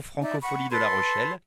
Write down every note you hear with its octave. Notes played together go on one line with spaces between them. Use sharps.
D#4 D5 E5
F#5 B5 C#6
A4 B4 B5 C6